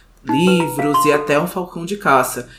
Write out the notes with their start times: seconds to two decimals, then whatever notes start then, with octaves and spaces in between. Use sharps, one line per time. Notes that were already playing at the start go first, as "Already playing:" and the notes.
0.29 D#4
0.47 B4
0.60 A#5
0.79 F5
0.94 C6
1.14 A4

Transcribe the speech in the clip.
Livros e até um falcão de caça.